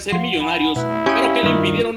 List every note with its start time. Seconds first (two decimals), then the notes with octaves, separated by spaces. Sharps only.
0.10 F3 F#5 C7
0.40 F#5 G#5 B5
0.76 B2 A3 E4
1.06 C#4 G4 F5 G5 C6 D#6
1.43 G2 D#3 F4 A#4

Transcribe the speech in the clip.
ser millonarios, pero que le impidieron